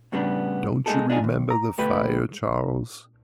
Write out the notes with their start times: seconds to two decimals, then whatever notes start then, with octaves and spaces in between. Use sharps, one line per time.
0.12 A2 C#3 G3 B3 C4 D4
0.86 G#3 A#3 C#4 D#4 G#4 A4
1.10 D4 D#4 F4 G#4
1.24 D#2
1.50 A#5
1.78 D2 B2 A3 G4 B4 G5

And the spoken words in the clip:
Don't you remember the fire, Charles?